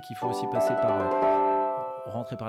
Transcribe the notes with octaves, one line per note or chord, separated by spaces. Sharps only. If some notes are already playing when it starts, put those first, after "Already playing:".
Already playing: F#5
G3 B3 D4
G3 D4 E5
F#5
E5
G3 D4 D5
C5
C5
G3 D4 E5